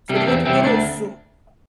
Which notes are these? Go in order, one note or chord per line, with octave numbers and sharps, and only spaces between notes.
C3 G3
D4
E2 C4
C3 G3 C4
D2 D4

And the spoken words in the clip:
Sei diventato rosso? Sono